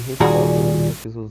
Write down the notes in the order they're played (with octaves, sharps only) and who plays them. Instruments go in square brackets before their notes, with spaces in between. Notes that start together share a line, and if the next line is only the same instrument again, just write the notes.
[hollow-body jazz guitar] D#2 A#2 G3 F#4 G#4 A#5